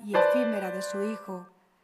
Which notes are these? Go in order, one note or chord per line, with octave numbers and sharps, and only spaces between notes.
B4 C5 D5 A5